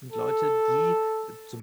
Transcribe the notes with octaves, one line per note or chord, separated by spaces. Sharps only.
A4